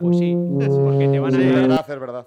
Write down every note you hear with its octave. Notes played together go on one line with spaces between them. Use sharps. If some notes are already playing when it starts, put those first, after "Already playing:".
Already playing: F3
C#3
C3